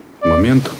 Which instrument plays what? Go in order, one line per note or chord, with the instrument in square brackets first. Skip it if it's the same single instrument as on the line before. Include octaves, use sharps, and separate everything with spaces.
[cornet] D5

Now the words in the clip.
Момент.